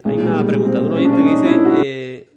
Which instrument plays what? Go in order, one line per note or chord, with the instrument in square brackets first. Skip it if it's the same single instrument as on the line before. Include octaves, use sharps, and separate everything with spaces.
[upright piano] B1 A#2 G#3
G3
G#3
C4
C#4
D4
C#4
D#4
E4
F#4